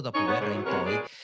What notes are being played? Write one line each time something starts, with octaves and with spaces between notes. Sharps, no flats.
C#4 D#4 C#5
B3 C#5
G#2
E3 F#3
C3 F#3 G#3 B3 A#4 C#5
B2 G#3 D4 G#4 D5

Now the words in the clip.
dopoguerra in poi,